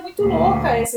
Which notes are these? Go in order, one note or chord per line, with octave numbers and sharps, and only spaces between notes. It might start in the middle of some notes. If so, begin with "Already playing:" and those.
D2 A#2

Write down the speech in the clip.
muito louca essa